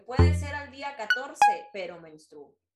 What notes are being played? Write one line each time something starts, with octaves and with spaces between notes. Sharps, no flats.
F2
F#6
G#5